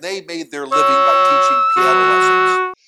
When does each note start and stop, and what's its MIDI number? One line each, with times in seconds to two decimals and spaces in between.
0.72 1.67 73
0.72 2.54 88
1.77 2.70 66